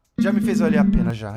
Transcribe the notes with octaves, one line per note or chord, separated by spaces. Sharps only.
G#3 A#3
G#3 A#3
G3 A3
F3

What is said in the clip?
Já me fez valer a pena, já.